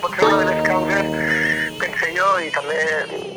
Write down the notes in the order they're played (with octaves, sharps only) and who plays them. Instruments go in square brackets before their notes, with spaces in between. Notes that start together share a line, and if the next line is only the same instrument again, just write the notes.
[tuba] D#2 [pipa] D#4 [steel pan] A4